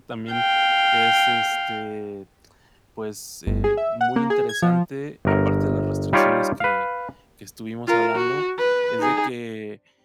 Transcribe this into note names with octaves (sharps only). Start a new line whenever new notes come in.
F5 G5
G1
G#4
E5
F#5
A#3
G#4
G#6
F3
G1 A#4
G3 D#4 F4 G4 C#5 D5
B4 F5
F4 A#4
F#4
B4
D#4 G#4